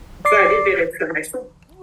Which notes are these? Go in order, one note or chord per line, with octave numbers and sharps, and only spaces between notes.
D5 D6 C7